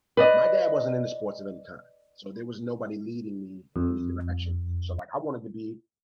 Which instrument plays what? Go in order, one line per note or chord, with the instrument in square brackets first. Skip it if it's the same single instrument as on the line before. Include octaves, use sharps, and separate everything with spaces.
[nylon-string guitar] B4 D5 D#5
[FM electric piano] F2